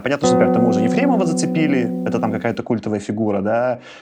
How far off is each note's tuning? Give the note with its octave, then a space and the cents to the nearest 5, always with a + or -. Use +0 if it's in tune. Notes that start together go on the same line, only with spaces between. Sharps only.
F#3 -35 B3 +35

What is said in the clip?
Понятно, что, например, там мы уже Ефремова зацепили, это там какая-то культовая фигура, да,